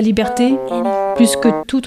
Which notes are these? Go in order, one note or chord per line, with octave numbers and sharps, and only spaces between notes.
B3
C3
F3
G3
C#3
D#3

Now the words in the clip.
liberté plus que toute